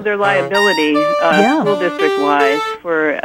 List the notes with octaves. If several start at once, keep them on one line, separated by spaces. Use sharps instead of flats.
C#3
A#5
D5
G5
D4
G4
A4